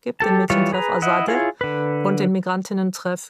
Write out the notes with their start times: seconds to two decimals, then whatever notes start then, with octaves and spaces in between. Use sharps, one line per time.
0.20 G4 A4 A5
0.50 E3 G3 F4 C#5
0.72 G#4 B4 A#5
1.02 E4 D#5 F#5
1.27 E4 F4 G#4 C#5
1.61 D3 B4